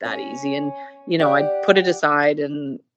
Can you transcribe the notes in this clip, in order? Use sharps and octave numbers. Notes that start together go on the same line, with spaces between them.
C#4
G4 D5 F#5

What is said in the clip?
that easy. And, you know, I'd put it aside and